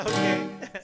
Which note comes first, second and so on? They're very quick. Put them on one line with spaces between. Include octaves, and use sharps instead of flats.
D#3 B2 C#4 G3